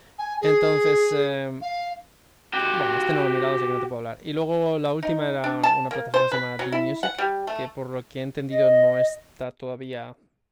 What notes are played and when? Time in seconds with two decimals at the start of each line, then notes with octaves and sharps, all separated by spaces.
0.18 G#5
0.41 G#4
1.61 F5
2.53 F#4 G4
5.03 D#4
5.44 D4
5.63 A5
5.91 A#3
6.14 C5
6.32 B4
6.59 F#3
6.72 E4
7.03 F#5
7.18 G3
7.47 A3
8.48 D#5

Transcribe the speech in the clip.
Entonces, eh, bueno, este no lo he mirado, así que no te puedo hablar. Y luego la última era una plataforma que se llama D-Music, que por lo que he entendido no está todavía